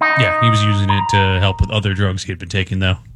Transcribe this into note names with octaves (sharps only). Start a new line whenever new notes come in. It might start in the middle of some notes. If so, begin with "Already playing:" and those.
D#4
A#5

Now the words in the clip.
Yeah, he was using it to help with other drugs he had been taking, though.